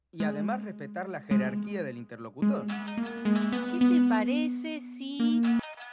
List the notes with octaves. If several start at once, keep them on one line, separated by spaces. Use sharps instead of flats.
G#3
G#3
G#3
A#3
G#3
B3
B3
A#3